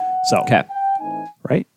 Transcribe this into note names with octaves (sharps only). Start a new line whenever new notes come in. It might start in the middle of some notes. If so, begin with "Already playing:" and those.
Already playing: F#5
G2 E3 G#3
G5
A2 E3 A3 C4 D#4 G#5